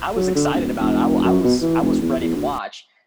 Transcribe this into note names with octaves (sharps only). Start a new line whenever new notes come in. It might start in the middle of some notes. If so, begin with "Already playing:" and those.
F#3
D3
D1
F1
F#2
B2
E3
F1
E2
E2
D2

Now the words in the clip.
I was excited about it. I, I was I was ready to watch,